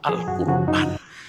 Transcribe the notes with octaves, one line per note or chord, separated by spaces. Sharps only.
F3 G#4
F#2 F#4
C#3 F3 F#4
F#2 D#4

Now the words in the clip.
Al-Qur'an.